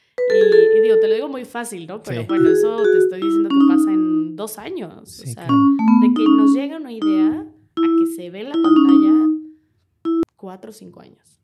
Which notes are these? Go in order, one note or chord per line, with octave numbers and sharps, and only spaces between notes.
B4
A4
G#4
A4
E4
F#4
G#4
G#4
F#4
E4
C#4
D#4
C#4
A3
B3
D#4
C#4
D#4
E4
E4
D#4
C#4
D#4
E4